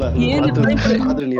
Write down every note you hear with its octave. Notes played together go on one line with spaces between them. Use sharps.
D#2
D#3
D3
B2
A3
G#1
A3
C4